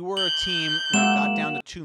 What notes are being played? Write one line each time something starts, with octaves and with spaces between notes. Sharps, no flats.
G6 F#7
F#3 G#3 A#3 E5 E7